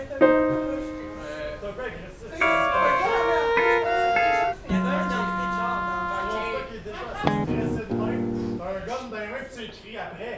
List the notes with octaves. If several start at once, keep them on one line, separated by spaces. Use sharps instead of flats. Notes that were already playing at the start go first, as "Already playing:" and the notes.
D#4 C5
E4 C#5 D5 F5
C5
A#4
F4 A4 B4
F#4 F5
G#4 A4
F#3 F4
E2 D3 D#3 G#3
D1 D#2 B2 D#3
G2 A#2